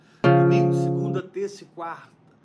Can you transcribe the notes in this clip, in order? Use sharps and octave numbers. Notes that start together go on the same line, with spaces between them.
C#3 F3